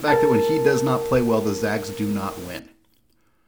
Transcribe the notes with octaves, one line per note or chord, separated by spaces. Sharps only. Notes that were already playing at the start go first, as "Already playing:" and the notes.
A#4 A5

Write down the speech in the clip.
fact that when he does not play well, the Zags do not win.